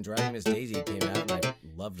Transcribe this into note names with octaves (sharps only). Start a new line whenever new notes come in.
B2 B3
A2 A3
D3
E3
E3
E3
F#2 F#3
C3 C4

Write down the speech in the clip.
Driving Miss Daisy came out, and I loved